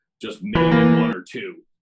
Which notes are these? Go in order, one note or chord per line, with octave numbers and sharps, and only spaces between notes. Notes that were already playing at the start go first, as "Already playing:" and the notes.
E3 B4
A#3